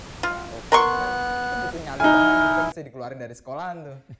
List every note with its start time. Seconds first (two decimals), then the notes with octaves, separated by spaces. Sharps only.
0.23 F4
0.72 B3 A#4 C6 C#6 F#6
2.00 D#4 E4 G#5 F6